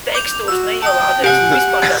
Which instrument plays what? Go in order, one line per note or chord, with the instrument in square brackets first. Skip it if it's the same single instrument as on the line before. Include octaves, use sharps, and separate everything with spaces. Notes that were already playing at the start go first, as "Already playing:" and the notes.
[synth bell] D6 G6 F7
[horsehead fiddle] F#4 [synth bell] E6
[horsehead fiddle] G5 [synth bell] A5 D#6
[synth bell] G4 G#5 [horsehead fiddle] F#5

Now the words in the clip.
tekstūras neielādēs. Vispār tā